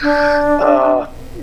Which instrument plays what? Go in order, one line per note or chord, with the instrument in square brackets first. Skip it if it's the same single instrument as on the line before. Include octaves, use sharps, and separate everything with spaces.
[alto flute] D4